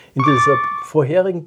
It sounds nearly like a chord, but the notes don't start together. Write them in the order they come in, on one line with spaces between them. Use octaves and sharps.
C#6 D6 A6